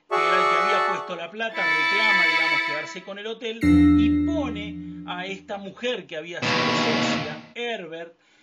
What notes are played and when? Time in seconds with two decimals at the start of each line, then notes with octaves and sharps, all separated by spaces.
0.11 F#4 G#4 D5 E5 A5 C#6
1.55 E4 A6 C#7
3.61 E2 F3 D4 E6 A#6 C7
6.42 D#2 B2